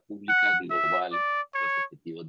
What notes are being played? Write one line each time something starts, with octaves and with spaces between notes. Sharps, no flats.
F#5
E5
D5
C#5